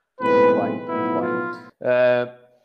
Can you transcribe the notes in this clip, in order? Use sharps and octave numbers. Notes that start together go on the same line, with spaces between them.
B1 A2 E3 G#3 C4 B4
B1 A2 F3 B3 E4
F4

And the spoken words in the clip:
Muito bem, muito bem. Uh,